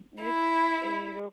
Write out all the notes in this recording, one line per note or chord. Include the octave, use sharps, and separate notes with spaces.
E4